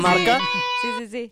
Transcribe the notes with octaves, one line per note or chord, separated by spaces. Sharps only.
C#5
B4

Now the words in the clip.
marca. Sí, sí, sí.